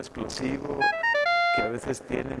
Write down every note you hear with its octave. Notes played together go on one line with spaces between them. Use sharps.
G#5
E5
A#5
D5
F5